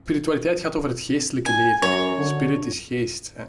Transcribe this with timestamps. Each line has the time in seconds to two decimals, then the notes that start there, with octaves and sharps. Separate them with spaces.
1.46 G#5
1.82 F#2 C#5
2.18 D3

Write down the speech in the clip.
Spiritualiteit gaat over het geestelijke leven. Spirit is geest.